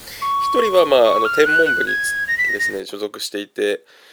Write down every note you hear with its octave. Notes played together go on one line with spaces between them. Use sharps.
C#6
C#6
F6
F#6
F#6
G#6
A#6
B6
A#6
A#6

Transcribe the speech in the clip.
1人はまああの天文部に ですね所属していて